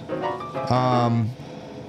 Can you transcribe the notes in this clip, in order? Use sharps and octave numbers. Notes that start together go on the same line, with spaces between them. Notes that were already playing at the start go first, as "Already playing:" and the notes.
D#3 F#3 C4
F4 F#4 D5 A#5 B5 C#6
D6
C#3 C4 E5 D6
G#1
A#2 A#3 B3 E4 G#4 D6